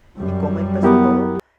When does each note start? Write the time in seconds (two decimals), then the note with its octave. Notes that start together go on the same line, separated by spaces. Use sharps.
0.17 F#2 G3
0.83 B3 E4 G4 A#4